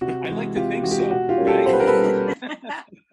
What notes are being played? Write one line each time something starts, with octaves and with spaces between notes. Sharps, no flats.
C3 F#4
E3 G#3
C3 F4 G4
E3 G#3 F#4 G4
F#4
B2 F#4
F4 G4
G3 A#3 C#4
G4 A4
B2 C5
B4
A#4
A4 B4
G3 A#3 C#4